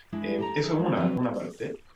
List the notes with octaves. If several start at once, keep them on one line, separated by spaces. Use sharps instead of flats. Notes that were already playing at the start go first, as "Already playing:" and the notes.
G#3 D4 E4
G4 A4 A#5
G#4 E5
G#3
D3 F3 F#3 C4 B4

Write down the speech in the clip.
Eh, eso es una, una parte.